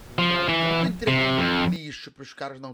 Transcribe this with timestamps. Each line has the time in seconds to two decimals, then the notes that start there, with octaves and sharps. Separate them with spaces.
0.18 F3
0.49 E3
1.08 C3
1.38 F2